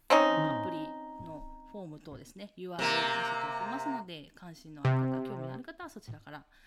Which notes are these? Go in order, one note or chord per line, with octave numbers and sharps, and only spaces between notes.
C4 C#4 D#4
C3 A#3
C3